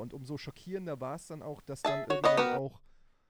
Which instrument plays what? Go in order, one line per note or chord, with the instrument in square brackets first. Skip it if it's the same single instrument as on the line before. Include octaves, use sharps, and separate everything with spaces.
[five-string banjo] G#4 E5 A5
F#4 C#5
B3 C#5 D#5 B5
B3 F#4 G4 A#4 B4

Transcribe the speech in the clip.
Und umso schockierender war es dann auch, dass dann irgendwann auch